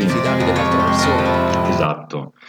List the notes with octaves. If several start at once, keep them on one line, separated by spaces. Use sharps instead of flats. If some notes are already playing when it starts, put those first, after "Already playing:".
Already playing: F2 F3
C3 D5
G#3
F2
F3 C#5
C3
G4
G#3
F2 A4 A#4
F3
E4
C3
A2
A2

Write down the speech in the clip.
ti fidavi dell'altra persona. Esatto.